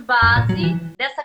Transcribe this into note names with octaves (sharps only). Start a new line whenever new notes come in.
F#2
A#2
F#3
E3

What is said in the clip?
base dessa